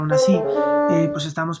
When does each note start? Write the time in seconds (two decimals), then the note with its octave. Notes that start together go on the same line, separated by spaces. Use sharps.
0.11 C4
0.22 C4
0.33 A3
0.44 C#3
0.55 D4